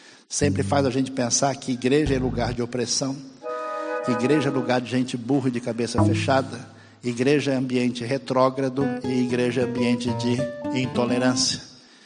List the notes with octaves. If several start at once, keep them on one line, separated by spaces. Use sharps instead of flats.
G2
G#1
D#4 B4 D5 G#5
G#2 E3
B3
G#4
E3
A#3
B4
A#2
D5
D4
D3
A3
C4